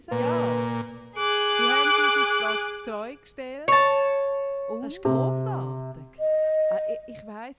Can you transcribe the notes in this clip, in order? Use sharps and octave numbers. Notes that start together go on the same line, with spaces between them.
A#2 B4
G#4 D6 F#6
C#5 A5
C3
D#5